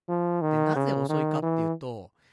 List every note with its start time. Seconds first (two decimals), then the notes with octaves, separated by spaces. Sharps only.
0.08 F3
0.42 D#3
0.75 C#3
1.09 D#3
1.43 E3